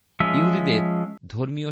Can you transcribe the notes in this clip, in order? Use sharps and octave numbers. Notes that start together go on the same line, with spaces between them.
F3 G#3 C#4 E5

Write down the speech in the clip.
ইহুদিদের ধর্মীয়